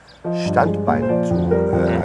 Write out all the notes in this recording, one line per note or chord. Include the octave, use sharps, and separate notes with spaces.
F3 D#5
G2
G#3
A#2
C5
F3 D5
F2
G3 A#4
F2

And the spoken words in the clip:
Standbein zu, äh, mhm.